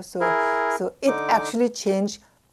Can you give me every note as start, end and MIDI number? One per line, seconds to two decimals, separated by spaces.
0.20 0.76 64
0.20 0.76 68
0.20 0.76 70
1.07 1.49 50
1.07 1.49 63
1.07 1.49 86